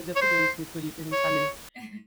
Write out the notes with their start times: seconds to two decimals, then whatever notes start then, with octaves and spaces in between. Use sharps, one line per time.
0.16 C#5
0.21 C5
1.12 C#5